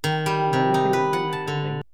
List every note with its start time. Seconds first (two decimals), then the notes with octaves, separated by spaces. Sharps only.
0.04 D#3
0.26 G3
0.53 C3
0.74 D#4
0.93 B4
1.13 F#5
1.33 A5
1.47 D3